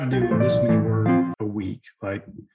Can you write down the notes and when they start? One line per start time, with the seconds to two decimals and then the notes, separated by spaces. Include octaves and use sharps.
0.12 B1 G4
0.22 F4
0.31 A2 E3 A3 C5
0.40 D5
0.50 B1
0.68 A2 E3 A3
0.88 A2
1.06 F3 C4 F4 F5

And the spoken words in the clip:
to do this many words a week like